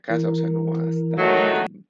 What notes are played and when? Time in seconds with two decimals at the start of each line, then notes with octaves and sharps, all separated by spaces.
0.10 E3 A#4
1.18 D#3 F#3 A3 F#4